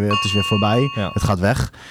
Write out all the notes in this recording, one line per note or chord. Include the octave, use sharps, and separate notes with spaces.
C#6 F7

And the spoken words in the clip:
weer. Het is weer voorbij. Ja. Het gaat weg.